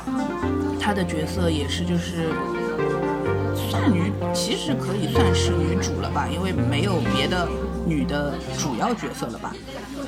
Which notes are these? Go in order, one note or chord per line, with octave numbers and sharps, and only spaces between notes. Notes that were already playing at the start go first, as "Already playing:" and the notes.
C4
D4
F4
F2 D4 G4
F3
F2
F3
F3 F4 A#4
F4 A#4
D3 G4 C5
D4 G4
G2 F4 A#4
G2
F3
C3
F2 F4 A#4
F2
F3
A#2
C2 G4 C5
C2
F3
C3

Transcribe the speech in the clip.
他的角色也是就是算女，其实可以算是女主了吧，因为没有别的女的主要角色了吧。